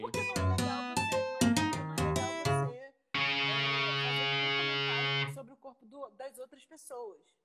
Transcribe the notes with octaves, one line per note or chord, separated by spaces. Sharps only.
B4
F#2
B3
A5
C5
A#3
D#4
D#3
D#2
E4
C#3
C#3 C#4